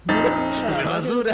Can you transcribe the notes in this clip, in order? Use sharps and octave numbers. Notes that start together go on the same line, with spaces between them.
A#1 F2 D#4 A6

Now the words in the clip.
Mirá, no, la basura.